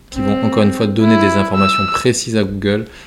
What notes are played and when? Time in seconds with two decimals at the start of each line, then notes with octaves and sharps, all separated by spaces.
0.15 C4
1.01 E4
1.56 E6